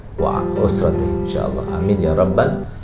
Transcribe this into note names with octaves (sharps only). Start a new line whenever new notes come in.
G3
F3
G3
F3
F3
G3
B3
G3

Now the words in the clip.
wa usratih insyaallah. Amin ya rabbal